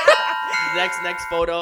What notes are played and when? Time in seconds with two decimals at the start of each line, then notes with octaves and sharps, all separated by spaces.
0.12 A5 B5 C6 F6 G6 A#6
0.52 F6 F#6 C7 C#7 F7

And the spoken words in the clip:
next next photo.